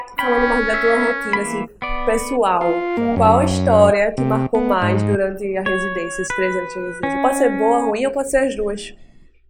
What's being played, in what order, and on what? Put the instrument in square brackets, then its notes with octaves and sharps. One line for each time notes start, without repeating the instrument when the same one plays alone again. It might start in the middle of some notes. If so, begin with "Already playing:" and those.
[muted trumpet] C#4 [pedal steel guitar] G5 B5
[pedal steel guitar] E5
E3 A#3 B5
B3 D5
[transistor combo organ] F4
A#3
F#2
C3
B3
G#2
[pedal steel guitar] C#5
B4
C#4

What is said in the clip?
falando mais da tua rotina, assim, pessoal, Tá. qual história te marcou mais durante a residência, esses três anos de residência? Pode ser boa, ruim ou pode ser as duas?